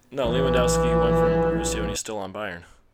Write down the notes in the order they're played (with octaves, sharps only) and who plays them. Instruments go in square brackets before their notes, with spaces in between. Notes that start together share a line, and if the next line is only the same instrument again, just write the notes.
[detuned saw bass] A#1 [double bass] E3